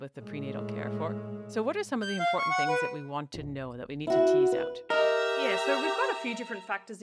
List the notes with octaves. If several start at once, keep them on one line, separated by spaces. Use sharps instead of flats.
A2 G#3
G6
F5
C#6
F#5
B4
D1
E4 F#4
B4
G4 A#4 D#5 E5 A#5